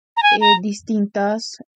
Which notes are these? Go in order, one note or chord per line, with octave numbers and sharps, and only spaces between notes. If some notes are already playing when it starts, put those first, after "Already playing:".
A#5
G#5
A#5